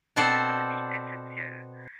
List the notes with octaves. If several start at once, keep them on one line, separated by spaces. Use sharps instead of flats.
B2 B3 C4 A4 C5 D5